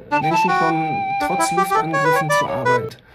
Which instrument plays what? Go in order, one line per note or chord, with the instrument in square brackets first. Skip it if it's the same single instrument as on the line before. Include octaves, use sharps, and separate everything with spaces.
[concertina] D4 [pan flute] A5
[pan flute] G5
[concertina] E4 [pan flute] A5
[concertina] F#4 [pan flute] G5
[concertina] D4
E4
G4
G4
A4
C#5
B4
[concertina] C#5 [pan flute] G5
[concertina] D5 [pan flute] B5
[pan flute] C#5
[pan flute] A4 [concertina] B4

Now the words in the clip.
Menschen kommen trotz Luftangriffen zur Arbeit,